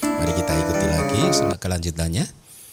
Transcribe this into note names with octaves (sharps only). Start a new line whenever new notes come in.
D4 E4
A#3
E3
G3
C#3
C#2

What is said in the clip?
mari kita ikuti lagi kelanjutannya.